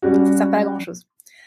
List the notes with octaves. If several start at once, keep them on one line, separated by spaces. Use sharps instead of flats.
G3 C#4 F#4